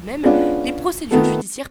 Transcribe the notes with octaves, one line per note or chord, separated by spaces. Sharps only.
G#3 B3 C#4 D4 F4
D#3 A3 B3 A4